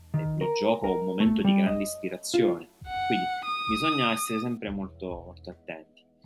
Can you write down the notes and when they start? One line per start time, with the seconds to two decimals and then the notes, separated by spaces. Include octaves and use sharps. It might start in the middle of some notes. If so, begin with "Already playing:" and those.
0.14 D#3
0.41 A#4
0.84 A#4
1.20 A3
1.45 G3
1.67 D#5
2.34 F4
2.87 F#5
3.45 D#6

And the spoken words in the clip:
mi gioco un momento di grande ispirazione. Quindi bisogna essere sempre molto, molto attenti.